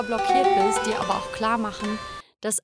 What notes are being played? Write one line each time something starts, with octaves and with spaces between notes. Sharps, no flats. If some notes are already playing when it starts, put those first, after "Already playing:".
Already playing: B4
G4
F#4
G4
A4
B4
C5
D5
C5
C5
D5